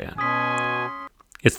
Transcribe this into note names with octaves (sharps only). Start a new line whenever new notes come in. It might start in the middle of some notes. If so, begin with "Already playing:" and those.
B2 C#4 G#5 C6 D#6 B6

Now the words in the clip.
in. It's